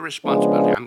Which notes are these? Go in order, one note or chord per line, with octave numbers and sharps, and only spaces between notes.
C#3 F3 G#3 B3 D4